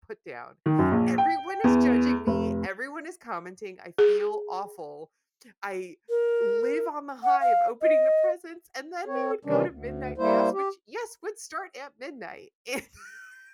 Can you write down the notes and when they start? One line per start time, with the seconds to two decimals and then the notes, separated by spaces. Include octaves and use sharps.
0.66 D#3
0.79 F#2
0.91 A#1
1.18 G5
1.64 E2
2.27 F1
3.98 G#4
6.09 A#4
7.23 F#5
7.40 F5
7.82 D#5
9.06 C4 C#5
9.45 C3 D#3 E3 G3 C#4 D4
9.67 D2
10.18 G3 A#3 E4 C5
10.52 G4